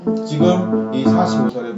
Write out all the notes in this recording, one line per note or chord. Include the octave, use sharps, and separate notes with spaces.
A3
A2
A3
A2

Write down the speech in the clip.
음. 지금 이 45살의